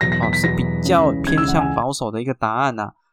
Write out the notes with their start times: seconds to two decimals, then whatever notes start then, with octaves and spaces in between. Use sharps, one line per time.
0.01 E2 B2 F#3 A#6
0.12 A#6
0.23 B6
0.33 B6
0.43 E2 B2 F#3 A#6
0.85 C#2 C#3 E3
1.27 C#2 C#3 E3 G#6
1.38 E6
1.48 F#5
1.59 G#5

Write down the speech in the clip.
哦是比较偏向保守的一个答案呐。